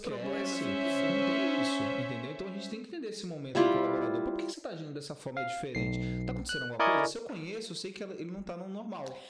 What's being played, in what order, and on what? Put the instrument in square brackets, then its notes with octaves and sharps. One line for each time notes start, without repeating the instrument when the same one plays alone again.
[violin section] C#4 C5 E5
[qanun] G3 E4 F4 G4
[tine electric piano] F5
B1 C7
F#6
E4 A#4 D5 D#5 G#5 C#6